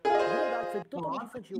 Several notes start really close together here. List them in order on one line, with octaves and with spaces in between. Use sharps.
G#4 F4 D#5 C5